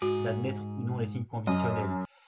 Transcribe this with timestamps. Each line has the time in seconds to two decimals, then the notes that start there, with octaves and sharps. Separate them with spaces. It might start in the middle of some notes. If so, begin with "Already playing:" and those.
0.02 G#2 F#4 G#4
1.47 F#2 D#5